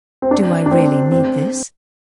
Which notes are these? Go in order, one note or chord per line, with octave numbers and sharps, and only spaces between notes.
C4
D4
D4
C4
C4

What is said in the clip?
Do I really need this?